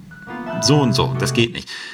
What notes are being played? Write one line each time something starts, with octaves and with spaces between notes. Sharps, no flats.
F#6
A#3 B3 F4
E5 A5 B5 F#6 G6
C3
G#3 A3 F#4 G4